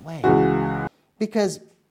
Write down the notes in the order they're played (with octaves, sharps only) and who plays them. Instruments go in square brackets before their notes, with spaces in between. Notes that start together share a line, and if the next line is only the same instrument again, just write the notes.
[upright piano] C#2 C#3 E3 G#3 F#4